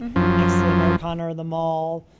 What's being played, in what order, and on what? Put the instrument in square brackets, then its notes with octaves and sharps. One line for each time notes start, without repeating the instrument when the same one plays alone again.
[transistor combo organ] F#2 F3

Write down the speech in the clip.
Mm-hmm. next to the Americana or the mall.